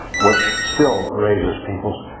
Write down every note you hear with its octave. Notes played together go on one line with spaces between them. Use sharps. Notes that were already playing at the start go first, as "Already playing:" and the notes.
B6
E6
B6
F#6
A#6